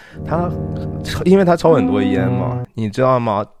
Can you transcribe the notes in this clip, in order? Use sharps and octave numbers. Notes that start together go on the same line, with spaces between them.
G1 D#2
B3 C4
B2